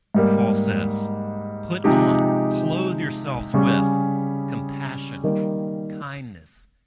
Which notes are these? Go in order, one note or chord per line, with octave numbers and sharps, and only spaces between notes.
G#2 G3 A#3
C3 F3 G#3 D#4 G4
C#3 G3 C#4 G#4
D#3 G3 A#3